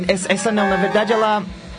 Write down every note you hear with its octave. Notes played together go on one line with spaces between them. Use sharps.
D#4
D5 G#5
G4 C#5 A5
G#4 A#5 D6
F#4 A4 A5 B5 G6
C6